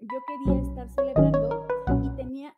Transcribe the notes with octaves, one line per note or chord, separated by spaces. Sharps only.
B5
B5
B1 A#2 F#3 C#4
C#5
G#1 G#2 D#3 F#3 C#4 D#5
C#5
A#4
B4
B1 A#2 F#3 C#4 F#5